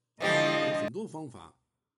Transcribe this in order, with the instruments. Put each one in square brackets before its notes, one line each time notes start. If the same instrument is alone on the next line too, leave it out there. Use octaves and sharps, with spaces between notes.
[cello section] D3 G#3 D#5 [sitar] E3 F3 G4